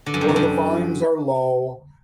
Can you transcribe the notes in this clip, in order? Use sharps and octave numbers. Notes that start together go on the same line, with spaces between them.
D3
F#2
G2
C3
F#2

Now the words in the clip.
where the volumes are low